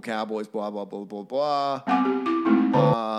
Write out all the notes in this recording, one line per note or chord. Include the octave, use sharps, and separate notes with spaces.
G3 B3 C4 F#5 G#5 D6
G4
E4 D6
G#3 A3 C4 D#4 E4
D3 C5 A5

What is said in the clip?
cowboys, blah, blah, blah, blah, blah.